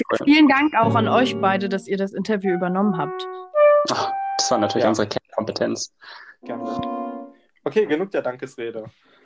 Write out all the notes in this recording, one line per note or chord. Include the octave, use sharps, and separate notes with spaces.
D7 D#7 F7
A2 D3 F#3 A#3 C#4 G4
F#5
F#4
D5
G5
A#3 B3 C#4 F4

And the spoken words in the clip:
Vielen Dank auch an euch beide, dass ihr das Interview übernommen habt. Ach, das war natürlich ja. unsere Kernkompetenz. gern doch. Okay, genug der Dankesrede.